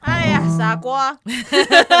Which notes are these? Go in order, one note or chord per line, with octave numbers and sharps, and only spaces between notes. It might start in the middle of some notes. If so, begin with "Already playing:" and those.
B2
F2
A#2
G3
E3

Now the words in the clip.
哎呀，傻瓜。